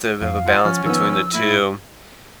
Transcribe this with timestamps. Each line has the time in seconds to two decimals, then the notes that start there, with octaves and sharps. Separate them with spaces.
0.22 F2 F5
0.46 F4 F#5 A6
0.65 F3 C#4 F6
0.86 D#3 F3 B3 E6
1.34 A2 E4